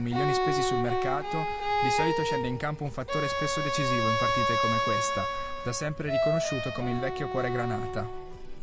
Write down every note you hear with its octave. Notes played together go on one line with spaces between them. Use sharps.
F#4
F#4
G#4
G#4
A#4
C#5
E5
D#5
F#4